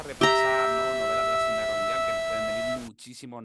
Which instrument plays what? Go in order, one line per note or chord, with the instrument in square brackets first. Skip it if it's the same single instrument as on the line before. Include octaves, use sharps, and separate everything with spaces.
[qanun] G4 A#5 [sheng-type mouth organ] E5 E6